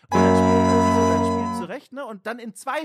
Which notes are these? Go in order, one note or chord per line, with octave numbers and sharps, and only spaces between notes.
F#2 F#3 A#3 G#5 B5